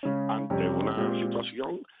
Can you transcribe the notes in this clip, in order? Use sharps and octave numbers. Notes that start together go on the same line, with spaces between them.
C#3 G#3 C#4
F2 C3 G3 C#4 G4
A#2 G#3 C4 G4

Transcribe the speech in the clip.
ante una situación